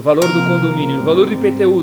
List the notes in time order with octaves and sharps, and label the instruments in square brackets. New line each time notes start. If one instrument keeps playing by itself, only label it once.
[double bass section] C3 F3 A#3 [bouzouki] A#4
[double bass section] G#2 G3 C4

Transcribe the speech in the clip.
valor do condomínio, do valor do IPTU,